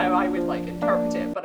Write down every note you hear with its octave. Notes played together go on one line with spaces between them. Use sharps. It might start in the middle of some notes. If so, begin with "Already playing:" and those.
Already playing: F3 A#3 D4
F3
A#3 D4